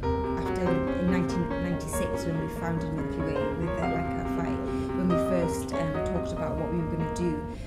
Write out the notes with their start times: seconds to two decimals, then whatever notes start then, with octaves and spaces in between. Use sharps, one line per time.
0.03 C3 A#4
0.24 C3
0.45 F#3
0.66 C3 C5
0.87 C#4
1.08 C3
1.29 A#3
1.50 C#4
1.72 D#3
1.93 A#3 C#5
2.14 C#4
2.34 A#3
2.56 A#3
2.77 C#4
2.98 C#3
3.20 C#3 C#5
3.36 C5
3.41 A#3
3.51 A#4
3.62 F3
3.67 C#5
3.82 C3 F5
4.04 C3
4.25 C3
4.46 C3
4.67 C3
4.89 C3
5.09 C3 D#5
5.26 C3 D#5
5.42 A#4
5.51 C3
5.73 C#4 C#5
5.94 F#3 D#5
6.15 C3 D#5
6.36 A#3 D#5
6.58 A#3
6.79 A#3
7.00 A#3
7.21 A#3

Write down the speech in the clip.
after in 1996 when we founded Milky Way with uh, Wai Ka-fai, when we first um, talked about what we were going to do,